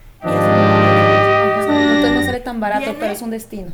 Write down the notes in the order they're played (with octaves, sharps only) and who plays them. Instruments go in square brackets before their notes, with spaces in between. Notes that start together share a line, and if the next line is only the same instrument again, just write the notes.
[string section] G#2 [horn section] D#3 F3 D4 [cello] G4 [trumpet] D#5
[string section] F#2 A#6 [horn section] D4